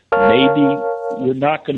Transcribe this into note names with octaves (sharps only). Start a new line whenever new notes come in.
A#4 C#5 F5 A5 F6